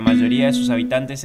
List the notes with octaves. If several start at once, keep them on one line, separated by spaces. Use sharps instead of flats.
B3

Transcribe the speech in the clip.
mayoría de sus habitantes